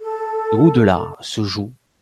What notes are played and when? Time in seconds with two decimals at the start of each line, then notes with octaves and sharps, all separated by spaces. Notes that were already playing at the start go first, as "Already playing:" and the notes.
0.01 A4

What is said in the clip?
et au-delà, se joue